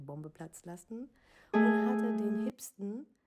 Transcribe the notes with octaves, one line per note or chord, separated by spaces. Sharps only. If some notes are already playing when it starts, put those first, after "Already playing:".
A3 G#4